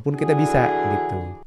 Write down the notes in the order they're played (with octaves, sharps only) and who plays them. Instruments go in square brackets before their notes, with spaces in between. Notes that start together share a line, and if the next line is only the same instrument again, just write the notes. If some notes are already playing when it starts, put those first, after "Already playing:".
[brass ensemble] D3 E3 D4 F#4 G#4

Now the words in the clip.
pun kita bisa gitu.